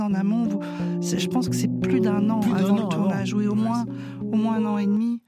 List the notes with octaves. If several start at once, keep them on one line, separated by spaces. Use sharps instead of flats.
F3
D4
F3
F#3
B2
F#3
C#4
G3
G3
B2
B2
C#4
G#3
A#4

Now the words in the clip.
en amont. Vous, je pense que c'est plus d'un an Plus d'un avant an le tournage. Oui, au Ouais, moins, au moins un an et demi.